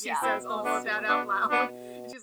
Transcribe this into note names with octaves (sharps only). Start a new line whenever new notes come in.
B2 C4 E4
B3 D4
B3 D4
B3 D4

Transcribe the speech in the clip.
she yeah, says all of that out loud. And she's